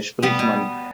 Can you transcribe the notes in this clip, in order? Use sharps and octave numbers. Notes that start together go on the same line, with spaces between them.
G3 B3
B2